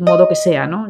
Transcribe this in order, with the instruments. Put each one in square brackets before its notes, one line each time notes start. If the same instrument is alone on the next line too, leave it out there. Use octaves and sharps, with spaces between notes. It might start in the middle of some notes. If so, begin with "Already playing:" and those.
[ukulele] D#5